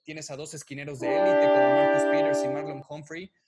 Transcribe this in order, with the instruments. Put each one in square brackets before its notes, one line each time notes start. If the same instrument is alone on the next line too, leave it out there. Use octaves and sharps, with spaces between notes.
[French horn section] D4 E4 G4